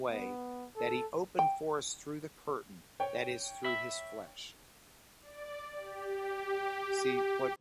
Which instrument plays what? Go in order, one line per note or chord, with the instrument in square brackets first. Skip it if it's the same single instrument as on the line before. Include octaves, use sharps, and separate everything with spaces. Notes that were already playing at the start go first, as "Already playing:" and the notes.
[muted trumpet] B3
A4
[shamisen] G5
[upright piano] C#5 G5
[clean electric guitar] E5 B5
[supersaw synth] D5
G4